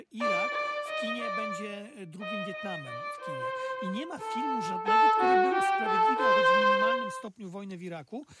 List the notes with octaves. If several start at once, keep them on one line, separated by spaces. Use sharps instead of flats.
D5
D5
D#5
D5
D#5
D#5
D5
C5
A4
A4
F#4
G4
A4
C5